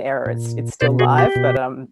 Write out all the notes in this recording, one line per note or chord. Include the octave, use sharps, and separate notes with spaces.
A#2
B2 C5 D5
F#4 G#4
G4
B2